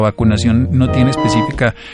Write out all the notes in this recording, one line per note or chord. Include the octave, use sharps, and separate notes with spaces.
F2 A#2
D#2 G#2 C3 D#3 D#5
C#3 D#4 B5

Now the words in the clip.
vacunación no tiene específica